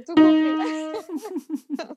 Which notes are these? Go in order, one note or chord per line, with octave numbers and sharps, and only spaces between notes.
D#4